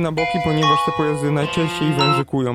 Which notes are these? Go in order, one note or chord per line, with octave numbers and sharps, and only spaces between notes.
B4 F5 D7
G#5 C#6 A#6
F3
A#5 E6 E7